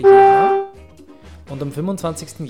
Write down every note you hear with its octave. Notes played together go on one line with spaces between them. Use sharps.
G4